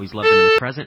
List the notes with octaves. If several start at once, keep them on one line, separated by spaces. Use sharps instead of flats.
A4